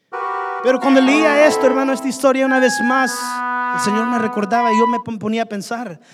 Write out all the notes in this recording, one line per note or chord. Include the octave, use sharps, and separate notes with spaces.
F#4 G4 A#4 B4
F#4 F5 A5 A#5 C#6
A3 F#4 D#5 G#5
C4 E4 A4 E5
G#5
B3
B5